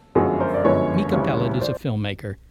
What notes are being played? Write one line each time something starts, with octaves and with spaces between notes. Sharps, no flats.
G1 F#2 D3 F3 G#3 F#4 G#4
A#4 C5
D5
G1 F#2 D3 F3 G#3 B4 C#5
D2 C#3 E3 G3
C5 D5